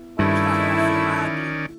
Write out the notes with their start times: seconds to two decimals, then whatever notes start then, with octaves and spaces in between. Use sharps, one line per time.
0.19 G2 D#3 A3 C#4 E4 D5